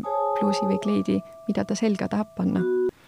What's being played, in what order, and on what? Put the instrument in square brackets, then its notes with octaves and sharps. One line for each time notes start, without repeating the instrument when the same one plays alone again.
[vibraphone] G#4 C5 C#5 G#5 A5 D#6
E5 D6
B3 F#4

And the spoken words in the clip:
pluusi või kleidi, mida ta selga tahab panna.